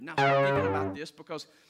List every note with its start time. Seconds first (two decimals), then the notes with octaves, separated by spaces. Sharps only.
0.18 C#3
0.56 G2